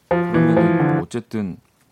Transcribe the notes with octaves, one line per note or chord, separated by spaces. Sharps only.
F3
E3
F3
D3